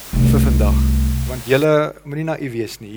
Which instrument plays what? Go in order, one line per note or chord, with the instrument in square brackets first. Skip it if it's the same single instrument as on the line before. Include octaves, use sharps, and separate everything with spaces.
[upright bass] C2 A3